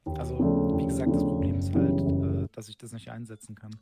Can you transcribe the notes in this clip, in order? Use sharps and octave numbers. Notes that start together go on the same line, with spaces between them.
D#2
C#3 F3 A3 D4
D#2
C#3 F3 A3 D4
F#1
F#2 C#3 E3 G3
F#1